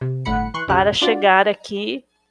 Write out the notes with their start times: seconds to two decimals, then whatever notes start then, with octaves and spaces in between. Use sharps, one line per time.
0.01 C3
0.25 G1 A2 F#5 B5 C#7
0.54 E3 C6 C#6 F#6
0.68 B1 F2 C#3 G4 F#6
1.01 D4 F4 F#4 D5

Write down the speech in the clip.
para chegar aqui